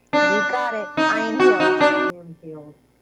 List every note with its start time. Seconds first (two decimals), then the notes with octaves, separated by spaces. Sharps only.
0.13 D4
0.97 D#4
1.40 F#4
1.60 D#4
1.81 D4